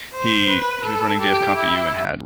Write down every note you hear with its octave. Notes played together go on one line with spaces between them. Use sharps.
C5
B4
A4
G4
E4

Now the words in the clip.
He he was running JSConf EU and had